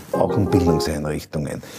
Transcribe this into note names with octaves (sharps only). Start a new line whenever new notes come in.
C3 F3 G#3 G#4 C5
G4 A#4
G4
G#4
G4
F4 G#4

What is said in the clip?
auch um Bildungseinrichtungen.